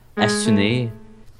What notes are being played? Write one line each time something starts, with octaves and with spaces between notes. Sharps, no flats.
G#3
A3